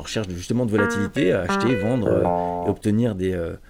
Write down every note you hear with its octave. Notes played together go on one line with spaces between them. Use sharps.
A#3
C#5
G3
B4
A1
F2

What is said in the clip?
recherche de, justement de volatilité, à acheter, vendre et obtenir des,